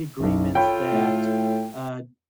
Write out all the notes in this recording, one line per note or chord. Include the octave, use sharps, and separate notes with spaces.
F#1 B1
F4 A4 C#5 G5 B5
A2